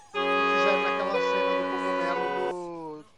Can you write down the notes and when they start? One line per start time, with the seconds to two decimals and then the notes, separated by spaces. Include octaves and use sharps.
0.16 F#2 F#3 C#4 G#4
1.13 F#2 F#3 C#4 B4
1.63 B4
2.12 C#3 F#3 B3